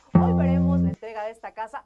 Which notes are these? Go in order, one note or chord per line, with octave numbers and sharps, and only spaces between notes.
F2